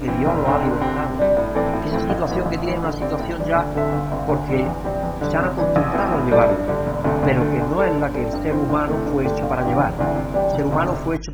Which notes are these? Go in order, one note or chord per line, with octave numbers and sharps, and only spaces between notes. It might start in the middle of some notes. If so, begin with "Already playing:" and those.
Already playing: G2
E3 C4 E4
E1
D2 D3 C4
D3
C4 G4
C3
G3 D4
A2
E3 C4 A4 D5
A2
A3 C4 E4
A1
A2 E3
A1
A2 E3
D3
C4 G4 D5
A2
E3 G3 E4
D2
D3 C4 A4 E5
G1
G2 D3 C4
D2
C3 G3 C4
E2
C3 G3 C4 G4
E2
D3 G3
C3
E3 G3 D4
A1
A2 E3 C4
A2
G3 E4 A4 D5
G2
D3 G3
E1
D2 C3 A3
D2
D3 A3
D3
G3 D4 A4 D5
G2
G3 C4 A4
G2
E3 C4 E4 C5
D2
C3 A3 E4
G2
D3 A3 D4 G4
G1
G2 E3 C4 G4
E1
D2 C3 G3 E4
C3
E3 G3 D4 G4
E1
D2 C3
C3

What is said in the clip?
que Dios lo ha libertado. Que esa situación que tiene una situación ya porque se han acostumbrado a llevarla, pero que no es la que el ser humano fue hecho para llevar. El ser humano fue hecho